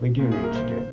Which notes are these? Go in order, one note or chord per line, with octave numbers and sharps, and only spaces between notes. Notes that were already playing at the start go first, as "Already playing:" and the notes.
A#2
C2 G#4
A#4
A#2 C5